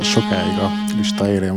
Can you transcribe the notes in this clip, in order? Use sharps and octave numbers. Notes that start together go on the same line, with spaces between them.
G#3